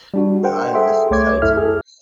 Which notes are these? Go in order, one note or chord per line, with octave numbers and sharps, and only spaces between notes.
G3 D4 F#4
G#4 A#4 C5 F#5 G5
G#4 A4 E5 G5 C6
C2 A3 C#5 D6 G#6
F#2 E4 A4 E5 F6
G#4 A4